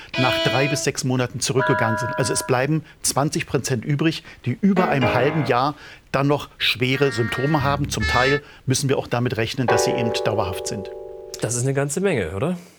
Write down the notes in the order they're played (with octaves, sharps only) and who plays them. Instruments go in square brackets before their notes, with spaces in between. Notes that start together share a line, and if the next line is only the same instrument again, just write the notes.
[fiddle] E4 [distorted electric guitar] B4
[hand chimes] D#5 B5 F6 F#6 G#6
[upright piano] A3 F#4
G#1 D#3 D#4 G#4 D7 F7
[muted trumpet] A#3
[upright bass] C2 G2
[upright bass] D1 D2 [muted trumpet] A4
[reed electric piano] F#4 G4 A4 B4 D5 G#5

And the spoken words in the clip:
nach drei bis sechs Monaten zurückgegangen sind. Also es bleiben 20 Prozent übrig, die über einem halben Jahr dann noch schwere Symptome haben. Zum Teil müssen wir auch damit rechnen, dass sie eben dauerhaft sind. Das ist eine ganze Menge, oder?